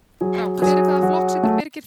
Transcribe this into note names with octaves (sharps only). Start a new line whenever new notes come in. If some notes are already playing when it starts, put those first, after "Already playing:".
F#3 G#4
F#3 G#4
F#3 F#4
A3